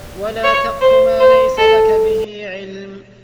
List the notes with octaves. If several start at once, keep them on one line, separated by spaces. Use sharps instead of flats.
C#5
C5
C5
A4